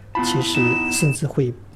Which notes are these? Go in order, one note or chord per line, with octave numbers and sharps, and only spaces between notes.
B3 E4 F4 A5 B5
B3 D#4 E7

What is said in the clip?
其实甚至会